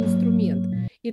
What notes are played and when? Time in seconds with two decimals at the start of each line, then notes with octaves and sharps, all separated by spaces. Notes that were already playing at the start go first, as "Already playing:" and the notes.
Already playing: G#2 F#3 A#3 C#5
0.72 A#2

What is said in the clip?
инструмент. И